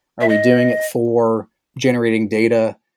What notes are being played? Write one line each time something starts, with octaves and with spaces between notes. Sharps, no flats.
E5
D#5